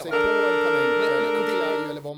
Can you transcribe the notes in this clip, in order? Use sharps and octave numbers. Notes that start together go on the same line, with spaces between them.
D4 A4 A#4